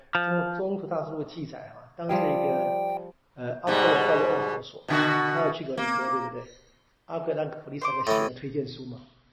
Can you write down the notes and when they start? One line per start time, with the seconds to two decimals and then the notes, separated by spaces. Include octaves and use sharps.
0.15 F3
2.09 F3 G3 G#4 D5 G5
3.67 G#2 B2 G3
4.88 B2 D3 F#4
5.78 A#3
7.82 C5 C6 D6
8.07 A2 E3 C6 D#6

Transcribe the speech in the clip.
中中途大陆记载啊，当这个呃阿波罗到了恶佛所。他要去格林多，对不对？阿格兰普利萨他写了推荐书嘛？